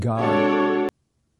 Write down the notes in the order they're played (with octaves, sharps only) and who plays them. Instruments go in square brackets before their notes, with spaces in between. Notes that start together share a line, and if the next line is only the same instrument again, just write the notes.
[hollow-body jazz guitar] C3 G#3 [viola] D4 [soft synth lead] F#4 [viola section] A4 C#5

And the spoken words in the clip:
God.